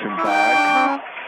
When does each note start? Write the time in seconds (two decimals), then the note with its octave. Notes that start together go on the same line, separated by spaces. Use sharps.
0.18 E4
0.28 D#4 G5
0.56 D4
0.74 C4
0.86 C#4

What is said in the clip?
him back.